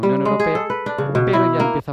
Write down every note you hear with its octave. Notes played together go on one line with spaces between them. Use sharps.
G3
G#3
G#4
A4
B4
D4
C#3
B2
E4
A#3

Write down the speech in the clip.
Unión Europea, pero ya empieza